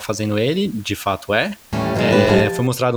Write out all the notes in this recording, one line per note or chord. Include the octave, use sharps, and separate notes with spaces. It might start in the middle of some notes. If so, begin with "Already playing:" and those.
D#2 A2 E3 G3 A3 C#4
G#2 D#3 F3 F#3 G#3
G4 B4
D2 F3 G#3 G#5 A5
F3